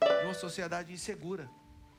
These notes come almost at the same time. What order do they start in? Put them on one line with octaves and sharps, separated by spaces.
E5 D5 B4